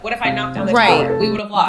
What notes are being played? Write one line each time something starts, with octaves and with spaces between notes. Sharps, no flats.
C3 F5
A3
C3 A4
A4
A3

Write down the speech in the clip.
What if I knocked down the Right. tower? We would have lost.